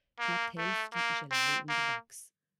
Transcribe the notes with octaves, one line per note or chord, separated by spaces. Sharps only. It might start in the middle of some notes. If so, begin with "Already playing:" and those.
A#3
A3
A#3
C4
A#3